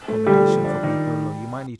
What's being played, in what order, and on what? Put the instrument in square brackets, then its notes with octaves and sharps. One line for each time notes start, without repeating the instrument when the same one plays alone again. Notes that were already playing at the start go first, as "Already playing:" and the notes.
[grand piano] A3
[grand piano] D3 [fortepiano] G3
[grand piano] F3
D4
D#3